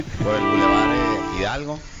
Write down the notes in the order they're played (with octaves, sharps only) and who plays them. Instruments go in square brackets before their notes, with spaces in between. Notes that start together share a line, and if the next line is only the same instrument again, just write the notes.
[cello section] D3 E4 G4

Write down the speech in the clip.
por el Boulevard eh, Hidalgo.